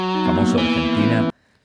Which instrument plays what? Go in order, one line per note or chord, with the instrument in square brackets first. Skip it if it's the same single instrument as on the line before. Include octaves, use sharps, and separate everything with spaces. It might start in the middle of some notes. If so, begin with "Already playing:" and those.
Already playing: [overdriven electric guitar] F#3
[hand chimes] D#4
B3
A#3
B3
[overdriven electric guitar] E3
[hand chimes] A#3
B3
C#4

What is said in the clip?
famoso de Argentina